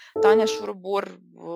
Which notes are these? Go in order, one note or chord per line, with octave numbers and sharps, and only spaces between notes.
A4